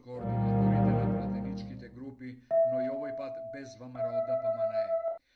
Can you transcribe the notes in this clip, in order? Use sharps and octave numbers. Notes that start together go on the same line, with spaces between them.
C2 A#2 D#3 F3 G3 A#3
E5
E5